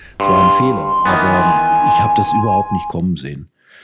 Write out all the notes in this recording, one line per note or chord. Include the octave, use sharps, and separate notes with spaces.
G2 C6
D#3 E3 B3 G#5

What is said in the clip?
es war ein Fehler. Aber ich habe das überhaupt nicht kommen sehen.